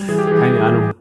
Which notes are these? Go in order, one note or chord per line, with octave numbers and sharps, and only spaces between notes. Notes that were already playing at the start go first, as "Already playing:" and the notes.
Already playing: G3
E3 G#4
G4
E3 G#4
E3